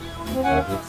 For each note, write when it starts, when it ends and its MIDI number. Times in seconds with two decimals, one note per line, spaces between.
0.19 0.33 38
0.33 0.41 60
0.44 0.59 39
0.44 0.59 61
0.44 0.59 78
0.44 0.59 80
0.64 0.74 43